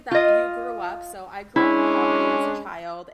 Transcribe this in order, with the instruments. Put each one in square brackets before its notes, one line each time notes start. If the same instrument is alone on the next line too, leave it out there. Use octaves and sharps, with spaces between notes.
[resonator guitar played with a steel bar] F4 D#5
[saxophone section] G#3 C#4 D4 [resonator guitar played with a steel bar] E4